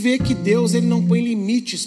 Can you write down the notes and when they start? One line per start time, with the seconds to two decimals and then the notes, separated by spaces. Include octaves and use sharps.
0.20 F3